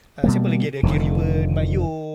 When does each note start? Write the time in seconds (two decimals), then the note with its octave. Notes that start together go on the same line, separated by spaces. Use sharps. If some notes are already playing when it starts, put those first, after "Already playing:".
0.24 B2 G3 A#3
0.83 F1 F2 D3 D#3